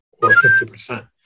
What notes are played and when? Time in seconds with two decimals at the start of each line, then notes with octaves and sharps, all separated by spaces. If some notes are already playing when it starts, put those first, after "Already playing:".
0.23 D#6
0.29 G#6
0.36 F6
0.42 G6